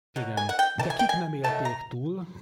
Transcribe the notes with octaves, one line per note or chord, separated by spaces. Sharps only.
B2 F#3
G#5
F#5
G5
E3 A3 A5
G#5
G5
G#5
D#3 F#3 A3 A5
A#5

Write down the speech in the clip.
Igen. igen. De kik nem élték túl,